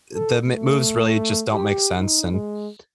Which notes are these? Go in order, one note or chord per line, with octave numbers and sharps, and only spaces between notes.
A4
A3
G4
D#4
G#3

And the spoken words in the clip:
The moves really just don't make sense. And